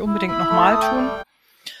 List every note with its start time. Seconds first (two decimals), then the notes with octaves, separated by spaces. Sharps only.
0.07 E4
0.28 E4 B5
0.50 A3 B5
0.60 A5
0.71 A3 D#6
0.82 G5
0.93 G3